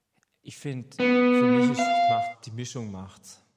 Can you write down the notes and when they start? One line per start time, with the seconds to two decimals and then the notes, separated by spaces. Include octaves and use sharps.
1.00 B3
1.79 F5